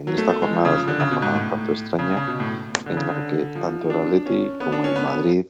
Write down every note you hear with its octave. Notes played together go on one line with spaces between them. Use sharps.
F#3
A3
A3
G#3
F3
C#3
F3
D3
C#3
B2
G#2
A2
C#3
C#3
B2
A2
D3
C#3
D3
F3
D4
C#4
B3
D4
C#4
B3
B3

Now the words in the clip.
en esta jornada ha sido una jornada un tanto extraña en la que tanto el Atleti como el Madrid